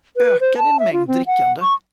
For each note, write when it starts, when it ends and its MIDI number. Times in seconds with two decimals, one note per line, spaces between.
0.17 0.36 71
0.41 0.57 72
0.58 0.77 81
0.79 0.90 76
0.93 1.06 65
1.08 1.22 60
1.26 1.52 78
1.62 1.74 85